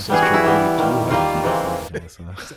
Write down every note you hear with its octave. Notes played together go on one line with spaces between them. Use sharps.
E3 G3 B3 G#4
F#4
E4
E3 G3 B3
D#3 G3 A#3
D#3 G3 A#3 F4
C#3 E3 G#3 C4